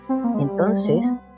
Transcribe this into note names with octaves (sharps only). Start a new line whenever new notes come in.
C4
A#3
G#3
G3
G#3
A#3
B3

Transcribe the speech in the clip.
Entonces,